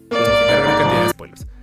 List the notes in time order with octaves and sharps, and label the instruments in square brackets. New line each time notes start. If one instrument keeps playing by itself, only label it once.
[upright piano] A#3 [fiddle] D5
[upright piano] A#3
G#2
[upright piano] G#2 [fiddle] D5
[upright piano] F3